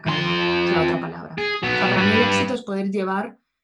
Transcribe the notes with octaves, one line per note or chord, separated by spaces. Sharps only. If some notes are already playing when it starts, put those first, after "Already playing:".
F2 C6
G#4
F#3 B3
G3 B4